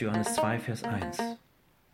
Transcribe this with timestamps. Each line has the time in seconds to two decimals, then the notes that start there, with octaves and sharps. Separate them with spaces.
0.14 F3
0.26 A#3
0.38 D#4
0.84 A#3
1.02 F3
1.19 A#3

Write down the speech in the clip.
Johannes 2, Vers 1.